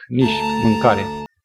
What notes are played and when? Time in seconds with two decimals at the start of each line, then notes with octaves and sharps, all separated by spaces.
0.21 D2 A3 A5 A#5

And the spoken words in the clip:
nici mâncare.